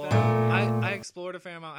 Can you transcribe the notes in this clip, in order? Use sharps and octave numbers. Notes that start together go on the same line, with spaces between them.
A#2 A3